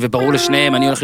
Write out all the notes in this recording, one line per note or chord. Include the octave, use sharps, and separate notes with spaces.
G4
F4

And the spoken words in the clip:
וברור לשניהם אני הולך